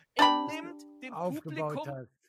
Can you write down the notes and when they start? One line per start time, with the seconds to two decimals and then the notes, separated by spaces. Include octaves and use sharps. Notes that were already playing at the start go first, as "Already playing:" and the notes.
0.19 D4 G4 G5 B5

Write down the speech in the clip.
Er nimmt dem Publikum hast.